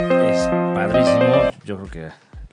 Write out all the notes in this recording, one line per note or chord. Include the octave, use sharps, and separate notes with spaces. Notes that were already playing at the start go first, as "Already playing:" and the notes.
Already playing: F3 D#5
C4 C5
F3
C4 D#5
D5
C5
D5